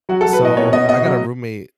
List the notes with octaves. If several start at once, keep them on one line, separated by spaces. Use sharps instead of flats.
F#3 F#4
A4
F#3
B4
A2 D#5
B2 C#5
B2 D#5
B2 D#5
F#3